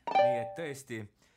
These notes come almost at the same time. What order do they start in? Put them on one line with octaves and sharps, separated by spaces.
A#5 A5 G5 D5